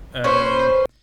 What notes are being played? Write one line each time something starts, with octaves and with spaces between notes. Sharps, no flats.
C#4 B4 C5